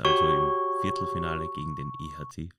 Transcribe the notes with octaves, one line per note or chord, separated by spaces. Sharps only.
F#4 G4 C#5 C#6